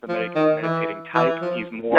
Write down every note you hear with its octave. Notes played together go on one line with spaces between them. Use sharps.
F3
D#3
E3
E3
F3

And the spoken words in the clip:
the med- meditating type. He's more